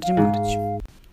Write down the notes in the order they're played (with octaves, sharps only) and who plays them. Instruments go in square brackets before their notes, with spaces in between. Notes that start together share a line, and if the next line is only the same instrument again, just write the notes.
[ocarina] F5
[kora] G#2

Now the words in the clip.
de morte.